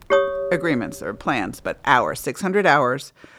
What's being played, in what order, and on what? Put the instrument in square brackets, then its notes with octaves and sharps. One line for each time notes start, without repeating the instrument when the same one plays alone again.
[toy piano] G4 C#5 D#6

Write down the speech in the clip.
agreements or plans, but hours, 600 hours